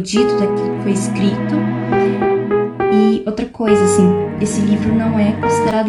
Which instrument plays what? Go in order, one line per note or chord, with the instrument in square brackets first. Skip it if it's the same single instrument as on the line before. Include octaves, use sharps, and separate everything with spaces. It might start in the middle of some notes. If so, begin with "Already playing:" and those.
[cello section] B2 G#3 B3 E4 [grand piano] G#4
[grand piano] G4
G4
G#4
G4
[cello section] G2 D#3 A#3 [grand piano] G#4
[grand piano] A#4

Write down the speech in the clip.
dito, daquilo que foi escrito e outra coisa, assim, esse livro não é considerado